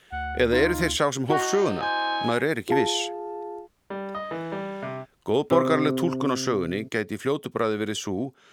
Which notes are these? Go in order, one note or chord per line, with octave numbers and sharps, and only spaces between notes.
D2 F#5
D#4 F4
E4 F#4 D#5
C5 G#5
F4 G#4 F5 A5
G3
D#5
E3
G3
C3
C3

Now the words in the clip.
Eða eru þeir sá sem hóf söguna? Maður er ekki viss. Góðborgarleg tólkun á sögunni gæti í fljótubræði verið svo